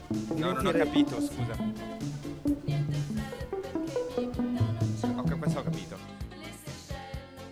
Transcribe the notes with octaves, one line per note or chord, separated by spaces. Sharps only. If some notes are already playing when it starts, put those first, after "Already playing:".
A2
E3
A3
D4
D4
D4
B2
A3
A3
D3
D3
D4
D3
D3
A3
B4
G4
E4
B4
B3
B3
A2
A2
B3
E3
E3
E3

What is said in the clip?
No, non ho capito, scusa. Ok, questo ho capito.